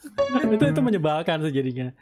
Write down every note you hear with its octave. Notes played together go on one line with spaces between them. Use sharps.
C#5
A3
D#3